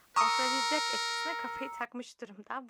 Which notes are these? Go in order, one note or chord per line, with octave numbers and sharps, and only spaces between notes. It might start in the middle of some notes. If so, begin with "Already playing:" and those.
A#4 A#5 C#6 D#6 E6 C#7